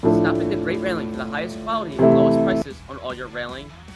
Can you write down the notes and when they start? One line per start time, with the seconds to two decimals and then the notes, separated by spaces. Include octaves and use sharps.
0.03 A2 F3 A3 D4
1.99 C3 E3 A3 E4